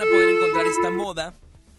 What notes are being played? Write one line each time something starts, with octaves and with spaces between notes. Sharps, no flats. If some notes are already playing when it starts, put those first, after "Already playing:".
Already playing: A4
F4
E4
F4